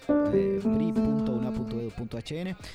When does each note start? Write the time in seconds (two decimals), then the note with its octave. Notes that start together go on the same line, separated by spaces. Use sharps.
0.09 D4
0.33 G3
0.65 A3
0.96 A3